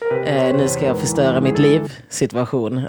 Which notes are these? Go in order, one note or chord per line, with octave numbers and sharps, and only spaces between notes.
A#4
C3 B4
C3 C#5
C5
E2
G#2 A#4
B4
A#4
E3
G#2
G#4
E3 A4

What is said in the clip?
eh, nu ska jag förstöra mitt liv situation.